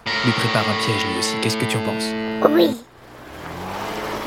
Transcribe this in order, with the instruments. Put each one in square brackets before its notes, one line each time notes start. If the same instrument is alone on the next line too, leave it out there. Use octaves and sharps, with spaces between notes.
[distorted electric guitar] A2 A#4